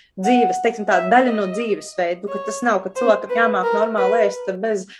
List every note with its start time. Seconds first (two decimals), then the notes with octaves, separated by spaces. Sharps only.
0.24 F#5
0.91 E5
1.26 D#5
2.28 C#5
2.96 C5
3.30 B4
3.64 A#4
3.98 B4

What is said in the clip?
dzīves, teiksim, tā daļa no dzīvesveidu, ka tas nav, ka cilvēkam jāmāk normāli ēst bez